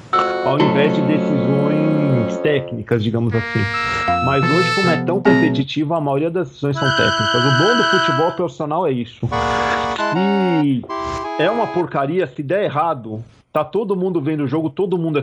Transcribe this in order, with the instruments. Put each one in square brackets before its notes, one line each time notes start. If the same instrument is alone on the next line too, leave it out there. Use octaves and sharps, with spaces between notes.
[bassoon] F2 [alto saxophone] F#4 [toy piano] E6
[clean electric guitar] F#3 A3 A4 [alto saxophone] C#4 [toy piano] E4 F#4
[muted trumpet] A#3
[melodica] E6
[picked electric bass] F2 [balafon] F5
[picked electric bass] B2 E3 F3 [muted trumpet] A4
[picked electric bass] C3 F3 B3
[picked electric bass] B2 F#3 A3 [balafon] C4 G#4 [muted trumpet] A#5
[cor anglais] E4 [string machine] F#6 G6
[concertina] A#3 G#4 D5 F#5 B5 C#6
G#3 E4 A5 C6 F#6
C#4 F#5 A#5
E4 G4 C6
E4 G#4 G#5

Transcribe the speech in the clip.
ao invés de decisões técnicas, digamos assim. Mas hoje, como é tão competitivo, a maioria das decisões são técnicas. O bom do futebol profissional é isso. Se é uma porcaria, se der errado, tá todo mundo vendo o jogo, todo mundo é